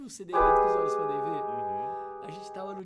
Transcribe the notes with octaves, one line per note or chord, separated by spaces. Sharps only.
G#3 G4 G#4 B4